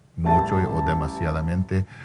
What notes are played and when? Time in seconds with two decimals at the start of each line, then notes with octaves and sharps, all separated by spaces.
0.23 A1 G3 E5 A5 A6